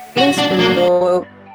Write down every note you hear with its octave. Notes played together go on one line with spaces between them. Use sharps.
F#4
D4
A#3